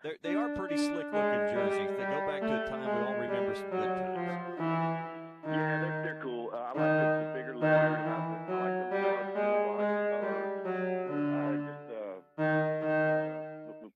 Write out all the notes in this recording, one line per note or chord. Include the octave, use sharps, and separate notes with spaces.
D4
D4
G#3
G3
G3
A3
G#3
G3
F#3
F3
E3
D#3
D#3
D#3
E3
F#3
G3
G#3
G#3
G3
F#3
D3
D#3
D#3